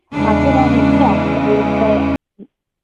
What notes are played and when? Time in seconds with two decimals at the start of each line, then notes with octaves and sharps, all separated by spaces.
0.14 E2 C#3 E3 G#3 C#4 D4